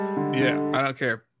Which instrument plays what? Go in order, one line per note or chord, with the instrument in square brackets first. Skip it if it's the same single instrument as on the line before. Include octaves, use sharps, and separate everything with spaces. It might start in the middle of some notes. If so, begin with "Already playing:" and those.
Already playing: [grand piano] G3 G#3 A4
D3
D3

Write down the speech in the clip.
Yeah, I don't care.